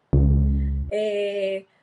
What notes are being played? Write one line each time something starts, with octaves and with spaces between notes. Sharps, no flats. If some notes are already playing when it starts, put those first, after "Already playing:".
C#2